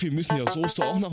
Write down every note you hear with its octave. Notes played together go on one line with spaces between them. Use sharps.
A3
F#3
A3
A3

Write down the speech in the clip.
wir müssen ja Soße auch noch